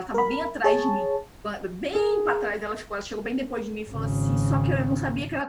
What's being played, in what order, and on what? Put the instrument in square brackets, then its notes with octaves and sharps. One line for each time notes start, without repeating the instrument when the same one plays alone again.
[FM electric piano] A#4 B5
G#4 C#5 A5
[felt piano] G#4
[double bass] G#1 C#3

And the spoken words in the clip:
estava bem atrás de mim, bem para trás. Ela ficou, ela chegou bem depois de mim e falou assim: Só que eu não sabia que era